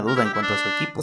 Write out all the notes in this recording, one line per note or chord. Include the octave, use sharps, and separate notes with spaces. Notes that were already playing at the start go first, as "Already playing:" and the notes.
A#4
E4
G4
E4
D4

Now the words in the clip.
duda en cuanto a su equipo. O